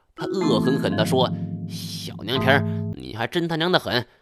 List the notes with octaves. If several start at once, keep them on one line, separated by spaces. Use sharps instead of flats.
E4 F#4
E3 A3 B3 C4 E4 A4
G#6
G#2 D#3 F3
G#2 E3 A3 D#6